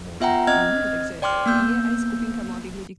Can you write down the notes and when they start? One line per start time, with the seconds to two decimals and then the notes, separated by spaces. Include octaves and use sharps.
0.20 B3 F4 E5 F#5 G5 A#5
0.47 C4 D#5 F6 G#6
1.22 D5 G5 C6 D6 F6
1.46 A#3 B3 E6 G6